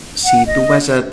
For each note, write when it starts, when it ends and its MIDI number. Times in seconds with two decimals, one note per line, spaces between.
0.24 0.41 78
0.47 0.77 75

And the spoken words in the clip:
si tu vas a